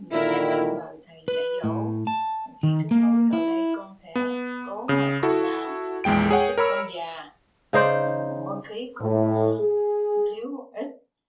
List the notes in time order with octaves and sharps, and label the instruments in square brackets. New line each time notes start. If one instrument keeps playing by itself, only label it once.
[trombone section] A#2 D3 D#3 [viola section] E4 A#4
[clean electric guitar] B4
A2
A5
D#3
A#3
E4
[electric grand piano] B3
C#3 D#6
E4 F#4 A4
A#1 E2 G#3 G5 D7
G#4 C#5 F#5 G5
A#4 C#5 B5 E6
[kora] C#3 D#4 C5 D5
[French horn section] A2
G#4